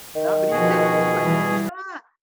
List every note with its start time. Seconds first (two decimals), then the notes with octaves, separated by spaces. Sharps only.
0.15 D#3
0.51 B2 F3 F#4 G#4
1.20 E3 G3